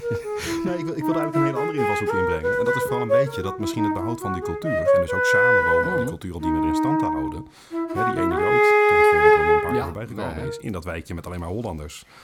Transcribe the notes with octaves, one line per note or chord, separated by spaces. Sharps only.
A#4
G#4
E4
D#4
E4
E4
G#4
G#4
G#4
A#4
B4
B4
G#4
C#5
A#4
F#4
E4
D#4
E4
F#4
G#4
D#5
C#5
B4
D#4
E4
E4
F#4
E4
F#4
G#4
A#4